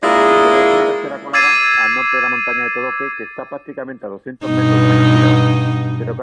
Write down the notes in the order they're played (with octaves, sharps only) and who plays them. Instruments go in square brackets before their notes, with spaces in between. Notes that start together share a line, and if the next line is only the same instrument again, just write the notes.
[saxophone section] G#3 A#3 D4 E4 F4 G#4
[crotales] D6 E6 G#6 A6 C7 D#7
[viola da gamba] G2 B2 D#4